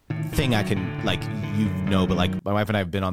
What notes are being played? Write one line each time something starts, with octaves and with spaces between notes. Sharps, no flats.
A2 D#3
A2 D#3
A2 F#3
A2 D3
A2
A2
D3
F#2
F#2
F#2 D#3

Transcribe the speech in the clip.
thing I can like you know, but like my wife and I have been on